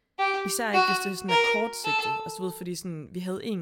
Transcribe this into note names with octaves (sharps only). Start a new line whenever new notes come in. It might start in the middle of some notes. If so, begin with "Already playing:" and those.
G4
F#4
A#4
A4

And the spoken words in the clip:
især ikke hvis det sådan er kortsigtet, altså du ved, fordi sådan, vi havde en